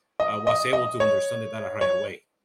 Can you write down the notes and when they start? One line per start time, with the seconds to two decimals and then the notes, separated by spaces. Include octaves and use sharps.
0.20 D#5
0.47 D#5
0.73 D#5
1.00 C#5
1.81 C#5